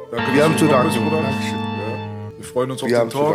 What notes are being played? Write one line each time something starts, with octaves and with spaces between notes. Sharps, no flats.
G#2 A#3 A5